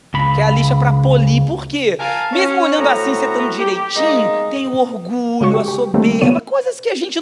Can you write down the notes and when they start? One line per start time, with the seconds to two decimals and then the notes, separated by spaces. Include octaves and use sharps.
0.14 C#2 B5
2.00 A#4 F5 G#5 A5
2.33 C#4
2.78 A2 C4 C#4 F#4 A#5
3.58 G4
3.95 G#3 A#3 D#4 D#5
5.41 C#3 G#3 F#4 C#6
5.54 G4
5.68 G4
5.94 D#3 G3 A3 A#3 C4
6.21 C3 F3 B3 C#5 D#7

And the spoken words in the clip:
que é a lixa para polir. Por quê? Mesmo olhando assim, você estando direitinho, tem o orgulho, a soberba, coisas que a gente